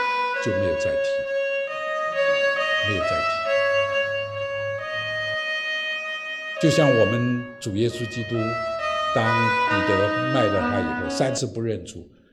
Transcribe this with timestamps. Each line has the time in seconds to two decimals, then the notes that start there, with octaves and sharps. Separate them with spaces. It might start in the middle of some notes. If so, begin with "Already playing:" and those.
Already playing: B4
0.37 C#5
1.26 C#5
1.70 D#5
2.15 C#5
2.59 D#5
3.03 E5
3.48 C#5
3.92 C#5
4.37 C#5
4.81 D#5
6.59 C#5
7.92 D#5
8.37 E5
8.81 D#5
9.25 B4
9.70 D#4
10.59 B3
11.04 C#4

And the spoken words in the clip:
就没有再提，没有再提。就像我们主耶稣基督，当彼得卖了他以后，三次不认主。